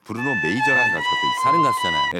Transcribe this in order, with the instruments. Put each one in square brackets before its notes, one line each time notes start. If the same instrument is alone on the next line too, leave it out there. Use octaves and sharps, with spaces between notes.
[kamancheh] A5
A5
B5
C6
B5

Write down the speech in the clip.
브루노 메이저라는 아, 가수가 또 있어요. 다른 가수잖아요. 네,